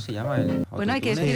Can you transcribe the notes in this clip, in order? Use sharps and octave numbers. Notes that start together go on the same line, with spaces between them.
D5
D3 F3 G#3 C4 C5